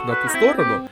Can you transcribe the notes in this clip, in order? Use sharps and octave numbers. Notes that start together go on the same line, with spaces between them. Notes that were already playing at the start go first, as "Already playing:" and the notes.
Already playing: F#4 A4
B4
D#4
C4 E4
G4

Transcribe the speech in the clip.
на ту сторону,